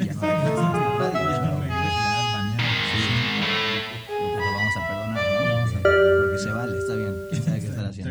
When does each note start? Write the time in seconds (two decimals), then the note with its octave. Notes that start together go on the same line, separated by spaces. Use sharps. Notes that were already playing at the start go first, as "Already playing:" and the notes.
0.22 D#4
0.43 A3
0.57 F4
0.73 G#4
0.99 F#3
1.14 E5
1.27 B3
1.71 G#4
2.60 G#2 D#3
3.43 A2 A3
4.09 G#4
4.40 B5
4.79 E5
5.16 D5
5.85 G4 D5 F6